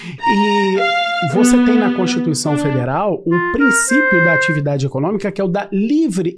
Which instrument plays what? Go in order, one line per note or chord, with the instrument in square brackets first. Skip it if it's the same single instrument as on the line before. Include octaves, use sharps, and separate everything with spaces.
[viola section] A#5
F5
B3
D4
[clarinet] F4
A#4
C5